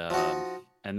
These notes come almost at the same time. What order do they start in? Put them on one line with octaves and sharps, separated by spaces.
F3 F#4 D#4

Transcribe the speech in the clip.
um and